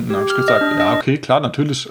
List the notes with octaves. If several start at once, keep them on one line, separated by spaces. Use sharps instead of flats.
G4
F6
D#5
D4
D#5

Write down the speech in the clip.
Und dann habe ich gesagt, ja, okay, klar, natürlich.